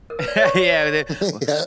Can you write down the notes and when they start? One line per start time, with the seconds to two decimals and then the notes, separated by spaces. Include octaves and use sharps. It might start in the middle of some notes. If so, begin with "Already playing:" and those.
0.10 A#4
0.19 B4
0.28 D5
0.37 C#5
0.45 C#6